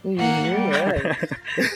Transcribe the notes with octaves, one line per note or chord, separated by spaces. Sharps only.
A#3 F#5
G3